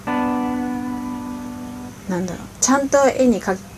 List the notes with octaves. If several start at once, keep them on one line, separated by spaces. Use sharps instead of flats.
B3 D4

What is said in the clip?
なんだろう。ちゃんと絵に描